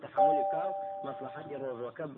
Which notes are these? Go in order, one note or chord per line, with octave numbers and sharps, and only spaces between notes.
D5 G5